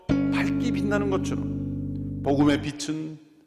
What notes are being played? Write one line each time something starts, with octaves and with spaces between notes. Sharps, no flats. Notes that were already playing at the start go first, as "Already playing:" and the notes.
G1 C#4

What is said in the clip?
밝게 빛나는 것처럼 복음의 빛은